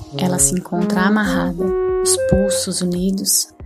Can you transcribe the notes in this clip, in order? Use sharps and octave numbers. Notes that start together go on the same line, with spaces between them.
C#3
G#3
C4
F#4
C5